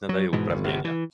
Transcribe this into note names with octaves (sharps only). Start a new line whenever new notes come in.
F#3
G#2 B2 E3
G1
G1 C3
E3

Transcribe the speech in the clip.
nadaje uprawnienia.